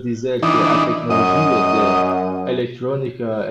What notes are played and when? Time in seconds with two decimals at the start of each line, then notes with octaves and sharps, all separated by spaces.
0.43 E3 D4 D#4
1.10 F#2 D#5